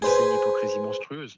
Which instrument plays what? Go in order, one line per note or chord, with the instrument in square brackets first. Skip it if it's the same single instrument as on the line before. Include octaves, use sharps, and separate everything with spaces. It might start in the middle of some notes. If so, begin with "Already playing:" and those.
[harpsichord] G#4 B4 [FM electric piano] C5 G#5